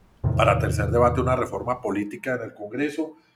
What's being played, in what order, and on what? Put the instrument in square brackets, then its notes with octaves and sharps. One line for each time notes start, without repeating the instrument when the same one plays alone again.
[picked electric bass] E2 A2 C3 D#3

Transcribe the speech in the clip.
para tercer debate una reforma política en el Congreso